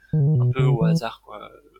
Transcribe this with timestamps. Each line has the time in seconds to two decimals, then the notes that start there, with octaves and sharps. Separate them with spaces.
0.13 D#3
0.20 C#3
0.27 D#3
0.35 B2
0.59 C#3
0.81 E3